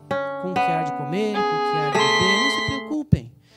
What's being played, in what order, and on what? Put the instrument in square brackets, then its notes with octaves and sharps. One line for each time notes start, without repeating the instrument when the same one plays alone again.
[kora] C#4
B3
[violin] G#4
[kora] A3 G#4 [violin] C6 B6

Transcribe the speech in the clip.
com o que há de comer, com o que há de beber, não se preocupem.